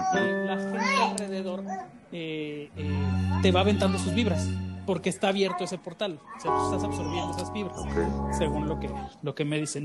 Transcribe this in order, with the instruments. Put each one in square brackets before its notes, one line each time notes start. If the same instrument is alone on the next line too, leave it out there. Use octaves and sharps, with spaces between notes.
[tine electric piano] G3 A6
[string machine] F#2 A5 F6
[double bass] F#1 D4 [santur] G#3 F#4 B5
[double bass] C#2